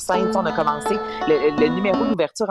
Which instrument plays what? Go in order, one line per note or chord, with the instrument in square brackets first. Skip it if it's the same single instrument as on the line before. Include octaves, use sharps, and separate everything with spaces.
[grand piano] A3 [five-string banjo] A4
[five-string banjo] B3
A4
F#4
[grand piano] B3 [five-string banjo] F#4
[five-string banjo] A3 [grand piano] C#4